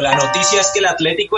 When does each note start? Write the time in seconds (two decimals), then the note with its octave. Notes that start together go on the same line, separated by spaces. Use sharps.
0.13 D5 G5 A#5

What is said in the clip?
la noticia es que el Atlético